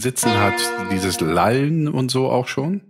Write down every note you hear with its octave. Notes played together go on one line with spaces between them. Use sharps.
A#3 F4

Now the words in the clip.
Sitzen hat, dieses Lallen und so auch schon?